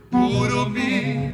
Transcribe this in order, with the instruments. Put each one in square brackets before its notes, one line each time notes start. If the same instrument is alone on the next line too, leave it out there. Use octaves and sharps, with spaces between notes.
[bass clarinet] B3
B2
C3
C4
G3
C#3
C#3